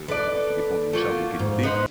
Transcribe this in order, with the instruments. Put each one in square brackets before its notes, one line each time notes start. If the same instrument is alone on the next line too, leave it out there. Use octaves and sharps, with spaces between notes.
[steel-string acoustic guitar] A4 [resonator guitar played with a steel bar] B4 D5
[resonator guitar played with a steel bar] A3 A#3 [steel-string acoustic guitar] F4 F#4
[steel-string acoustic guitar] G#2
[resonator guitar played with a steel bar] B3 D#4 C5